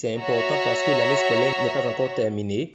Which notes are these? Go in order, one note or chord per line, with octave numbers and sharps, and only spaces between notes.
F#4 C#5 E5 A#5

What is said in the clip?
C'est important parce que l'année scolaire n'est pas encore terminée.